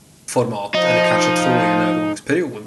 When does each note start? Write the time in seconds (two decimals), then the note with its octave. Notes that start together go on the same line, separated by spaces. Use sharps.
0.75 F3 D#4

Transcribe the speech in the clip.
format, eller kanske två i en övergångsperiod